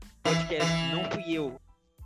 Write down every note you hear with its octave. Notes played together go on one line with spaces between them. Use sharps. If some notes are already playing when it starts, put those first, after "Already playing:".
E3
E3